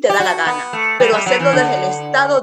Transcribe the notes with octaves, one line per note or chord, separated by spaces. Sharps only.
G4
F#4
B3
A3
G3
G3
F#3
E3
D3